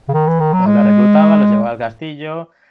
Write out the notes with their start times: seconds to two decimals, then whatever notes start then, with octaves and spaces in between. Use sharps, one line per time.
0.09 C#3
0.14 D#3
0.27 E3
0.40 D#3
0.53 F#3
0.66 G#3